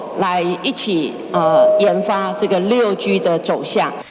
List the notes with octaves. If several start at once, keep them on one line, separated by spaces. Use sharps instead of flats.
D#5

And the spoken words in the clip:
来一起啊研发这个六 G 的走向。